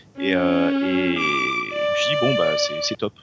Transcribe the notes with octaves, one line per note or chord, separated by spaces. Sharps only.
C#4
D6
D5